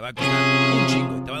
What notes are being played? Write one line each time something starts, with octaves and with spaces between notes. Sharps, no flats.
C3 F3 C#4 G#4